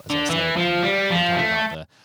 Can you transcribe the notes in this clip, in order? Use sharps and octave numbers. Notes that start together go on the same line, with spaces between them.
D3
E3
F3
G3
F3
A3